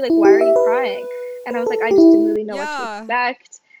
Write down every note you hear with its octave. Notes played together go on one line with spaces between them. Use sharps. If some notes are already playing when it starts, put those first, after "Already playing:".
E4
G4
E5
B4
B4
A4
G4
E4
E4